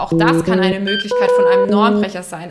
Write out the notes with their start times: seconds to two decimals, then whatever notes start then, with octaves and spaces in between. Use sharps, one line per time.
0.12 E3
0.47 F#3
0.87 G6
1.11 B4
1.28 B4
1.69 G#3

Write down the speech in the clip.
Auch das kann eine Möglichkeit von einem Normbrecher sein.